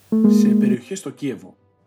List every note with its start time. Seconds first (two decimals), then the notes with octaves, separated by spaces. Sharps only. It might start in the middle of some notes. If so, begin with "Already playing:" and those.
0.12 A3
0.24 G#3 A#3